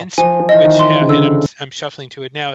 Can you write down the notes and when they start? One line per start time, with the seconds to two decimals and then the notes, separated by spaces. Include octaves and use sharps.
0.18 F3 G#5
0.40 F3
0.49 E3 D#5
0.64 D#3
0.79 C6
1.02 C#3
1.09 D3 E6